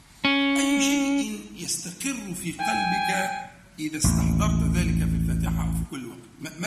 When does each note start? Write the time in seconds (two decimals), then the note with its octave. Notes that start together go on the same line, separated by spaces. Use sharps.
0.25 C#4
2.60 G5 G#5
4.04 A1 D#2